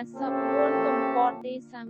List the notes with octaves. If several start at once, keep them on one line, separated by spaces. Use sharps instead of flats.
A3 A#3 C4 C#4 G4 A4